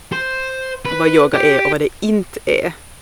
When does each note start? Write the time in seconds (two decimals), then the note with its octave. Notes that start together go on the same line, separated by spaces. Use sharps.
0.12 C5
0.85 B4
1.34 G4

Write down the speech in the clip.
vad yoga är och vad det inte är.